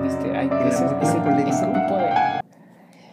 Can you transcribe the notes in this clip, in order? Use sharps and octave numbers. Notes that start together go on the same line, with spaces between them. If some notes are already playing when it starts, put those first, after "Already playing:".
Already playing: F#2 C#3 F#3 D5 D#5
D5 E5
E5 F#5
A2 F3 A#3 D4 F5 G5
F5 G5
E5 F#5
E5 F#5
F5 G5
G5
F#5 G#5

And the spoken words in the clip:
¿Viste? Hay ¿El amor no es polémico? Ese tipo de.